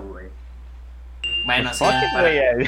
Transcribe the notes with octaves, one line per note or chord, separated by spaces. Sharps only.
F7
G5 A5 G6